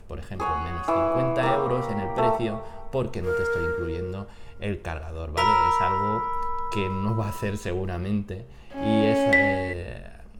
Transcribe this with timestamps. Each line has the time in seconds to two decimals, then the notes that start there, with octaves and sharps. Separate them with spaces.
0.40 G#4 C#5 F#5
0.88 E3
1.43 A#3 G4
2.18 A3
3.25 A#4
5.37 A#4 B5 E6 B6
8.75 C#4
9.33 B6